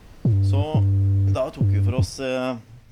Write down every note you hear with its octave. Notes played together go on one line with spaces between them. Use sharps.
A2
G2
G2
G2
F2